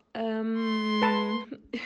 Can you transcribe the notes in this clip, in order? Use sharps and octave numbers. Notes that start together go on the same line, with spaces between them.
C6
B4 A5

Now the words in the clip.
Ähm,